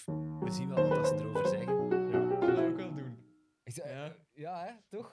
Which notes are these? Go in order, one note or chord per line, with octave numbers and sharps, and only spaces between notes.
D#2
F#3
D#2 C5
B4
C5
D#2
B4
F#3 C5
G#4
B1
F#4
B1 F#4
G4
F4
B1 F#4
E4